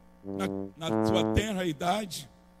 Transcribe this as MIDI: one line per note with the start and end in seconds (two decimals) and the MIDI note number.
0.25 0.65 43
0.89 1.42 45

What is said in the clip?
na, na sua tenra idade,